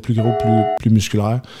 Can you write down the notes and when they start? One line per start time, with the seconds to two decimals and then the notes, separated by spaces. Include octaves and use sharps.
0.18 E5
0.24 G#4 F#5
0.46 D#4 F#5
0.58 E5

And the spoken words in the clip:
plus gros, plus, plus musculaire.